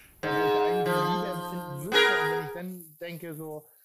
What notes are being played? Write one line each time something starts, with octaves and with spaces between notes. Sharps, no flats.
G#2
F3
B3 G#4 A#4